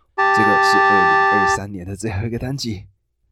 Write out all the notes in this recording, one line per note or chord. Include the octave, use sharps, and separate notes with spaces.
G4 A5